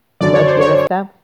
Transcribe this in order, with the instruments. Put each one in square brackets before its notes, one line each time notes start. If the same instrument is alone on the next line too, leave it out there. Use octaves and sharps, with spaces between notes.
[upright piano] F#2 D3 F#3 [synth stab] D5
[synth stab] C#5
C5
C#5